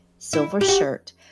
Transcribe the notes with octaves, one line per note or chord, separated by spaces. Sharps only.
E4
G4
F#4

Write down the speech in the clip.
silver shirt,